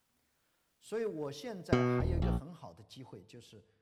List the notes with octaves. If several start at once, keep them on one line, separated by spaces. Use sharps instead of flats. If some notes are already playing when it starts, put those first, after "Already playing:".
B2
D#1
A#1